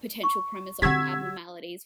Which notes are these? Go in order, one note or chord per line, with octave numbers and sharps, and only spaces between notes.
C#6
D3 C4 G4 F#5 E6 G#6 B6